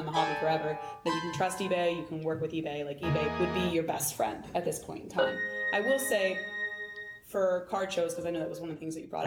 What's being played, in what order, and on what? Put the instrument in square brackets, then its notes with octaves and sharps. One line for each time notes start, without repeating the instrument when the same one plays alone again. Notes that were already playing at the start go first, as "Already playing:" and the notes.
[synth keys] A4 D5 G5 G#5 B5
A5 B5 C6 G6
[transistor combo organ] E2 A#3 G#4 D#5
[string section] G#3 A#6 [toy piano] C5
[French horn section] C5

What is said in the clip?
in the hobby forever, that you can trust eBay, you can work with eBay, like eBay would be your best friend at this point in time. I will say for card shows, because I know that was one of the things that you brought.